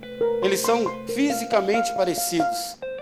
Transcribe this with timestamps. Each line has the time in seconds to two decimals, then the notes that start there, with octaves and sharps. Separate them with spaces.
0.21 A#4
0.43 C6
0.64 C6
0.86 C6
1.09 A#4
1.30 F5
1.52 F5
1.74 F5
1.96 F5
2.18 F5
2.40 F5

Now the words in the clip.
eles são fisicamente parecidos,